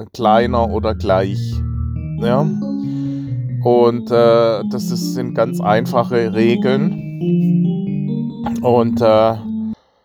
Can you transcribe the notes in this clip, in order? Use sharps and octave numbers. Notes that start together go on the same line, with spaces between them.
G#3
E2
F#2
F#2
A#2
A#2
D#2
D#2
D#3
G#3
F#4
C#4
C#3
C#3
B2
B2
A3
A3
C#3
C#3
G#3
F3
D4
D3
F3
C3
F#3
F#3
G#3
G#3
D#3
D#3
F3
D3
G3
D3
A#3
A#3
G#2
A#3
G2
G2
A3